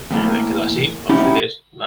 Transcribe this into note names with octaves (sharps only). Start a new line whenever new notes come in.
E2 A2 A#3
B3 C#4 D#4 E4 G4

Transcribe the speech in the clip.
quedó así. Entonces,